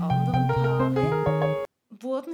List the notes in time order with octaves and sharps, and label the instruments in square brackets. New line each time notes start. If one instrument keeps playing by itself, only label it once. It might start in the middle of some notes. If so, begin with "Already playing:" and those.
Already playing: [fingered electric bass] F3
[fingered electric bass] C3 [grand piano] G5
[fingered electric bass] C3 [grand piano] G5
[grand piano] A#4
[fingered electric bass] C3
[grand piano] A#4
[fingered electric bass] C4 [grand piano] C5
[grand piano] G#4
[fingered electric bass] D#3
[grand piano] A#4
[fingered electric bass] D#3 [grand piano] C#5
[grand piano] C#5